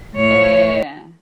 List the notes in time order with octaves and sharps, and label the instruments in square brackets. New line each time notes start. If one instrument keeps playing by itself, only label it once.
[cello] A2 C#5